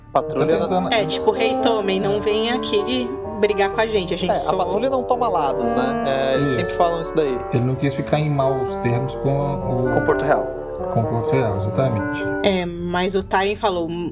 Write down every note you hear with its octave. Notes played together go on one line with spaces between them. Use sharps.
D#3
F#2
C4
D#3
D#2
C4
A3
D3
D3
A3
D3
F#4
G3
D#3
G4
D#3
D#2
D#2
D#3
G2
G2
D#3
G2
A#3
A3
A#2
A4
F#3
D3
F#4
G3
A2
A2
A3
D3
G4
G3
A#2
A#2
F#3
C3
D4
C3
D2
D2
F#3
D#3
D#3
F#3
D3
D4
G3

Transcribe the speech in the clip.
Patrulha tá tentando... É, tipo, rei Tommen, não é. vem aqui brigar com a gente. A gente é, só... A patrulha não toma lados, né? É, eles sempre falam isso daí. Ele não quis ficar em maus termos com o. Com Porto Real. Com Porto Real, exatamente. É, mas o Tyrion falou: